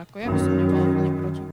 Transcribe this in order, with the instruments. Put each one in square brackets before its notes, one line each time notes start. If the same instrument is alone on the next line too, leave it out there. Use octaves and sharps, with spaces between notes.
[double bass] F#2 D#3